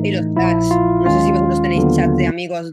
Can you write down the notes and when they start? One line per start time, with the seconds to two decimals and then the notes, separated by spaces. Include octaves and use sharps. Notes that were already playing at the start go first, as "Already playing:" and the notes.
Already playing: A2 E3 A3 D#4
0.36 A#1 A#2 F3 E4
0.71 F4
1.06 D#2 D#3 G#3 C#4 F4
1.76 D#2 D3 F#3 B3